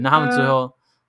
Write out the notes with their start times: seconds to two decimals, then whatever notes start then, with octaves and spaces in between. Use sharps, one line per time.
0.16 B3